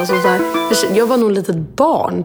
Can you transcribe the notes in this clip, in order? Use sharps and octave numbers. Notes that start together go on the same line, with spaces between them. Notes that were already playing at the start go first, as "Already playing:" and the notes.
Already playing: G5
B4 C6
B4 B5
E4
E4 D6
B4